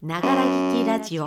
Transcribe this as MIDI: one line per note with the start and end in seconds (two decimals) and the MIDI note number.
0.23 1.00 42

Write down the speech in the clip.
ながら聞きラジオ。